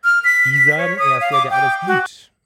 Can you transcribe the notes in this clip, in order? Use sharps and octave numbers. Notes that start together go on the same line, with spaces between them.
F6
B6
B6
C#5
D#6
F5
D6
G5
F#4